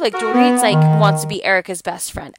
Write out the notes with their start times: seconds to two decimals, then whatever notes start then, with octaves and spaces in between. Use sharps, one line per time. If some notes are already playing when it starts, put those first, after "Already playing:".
0.13 F#4 A#4
0.32 B3
0.71 D#3